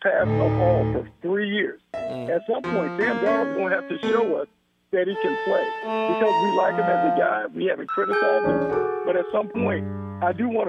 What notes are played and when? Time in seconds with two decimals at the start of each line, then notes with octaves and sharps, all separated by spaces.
0.19 D2 A2 D#4 A4
1.94 E5
2.64 F3
3.01 A#3
3.26 C#4
4.03 A3
5.13 A4
5.87 A3
6.26 A#5
6.66 F3
7.89 E6
8.11 G#4 G#5 G6
8.43 E3 C#4 D4
8.69 F#4 A4 D6
9.54 G2